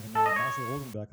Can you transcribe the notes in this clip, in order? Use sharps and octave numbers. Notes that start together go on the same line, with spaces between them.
A4
D#5
C#5